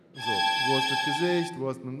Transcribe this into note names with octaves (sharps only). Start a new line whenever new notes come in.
G5 A5 G#6